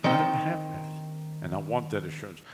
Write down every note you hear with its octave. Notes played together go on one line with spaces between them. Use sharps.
D#3 C4 G5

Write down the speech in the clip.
I don't have that. And I want that assurance.